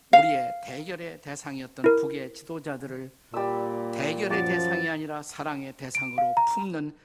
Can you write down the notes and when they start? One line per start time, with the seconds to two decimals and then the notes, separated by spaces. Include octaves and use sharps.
0.13 F5
1.84 E4 A#4
3.34 A#2 G3 B5 E6
4.30 F#2 F3 F#5 D6 A6
5.95 D7
6.18 F5
6.37 A#5